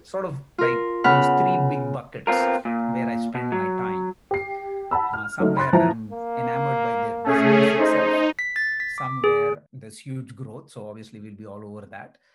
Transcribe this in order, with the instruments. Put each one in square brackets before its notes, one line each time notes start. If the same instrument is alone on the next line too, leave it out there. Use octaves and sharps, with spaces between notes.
[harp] F4 A#4
C#3 B3 F#5 B5 F6
[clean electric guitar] B3 C4 F4 A#4
A#2
B2
F#3
[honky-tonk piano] G4 C7
F#5 A5 B5 E6
F6
F#3 A3 D#4
B5 C6 F#6 A6
F#2 E3 F3 E4 A5 A#5
[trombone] A#3
[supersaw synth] A3 C#4 G#4
[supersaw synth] D#4 [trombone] C5
[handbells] B6
A6
B6
D6
G#4